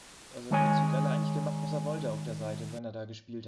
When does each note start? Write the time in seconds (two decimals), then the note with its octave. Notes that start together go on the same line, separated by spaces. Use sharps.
0.51 D#3 G#3 C#5 G#5